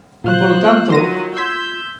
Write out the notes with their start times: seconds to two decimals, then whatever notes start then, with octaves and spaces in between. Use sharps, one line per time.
0.24 A#2 F#3 F4 C5 F#6
0.90 D#3 F#3 C6 A#6 D#7
1.37 C6 E6 G6 G#6 B6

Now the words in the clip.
y por lo tanto,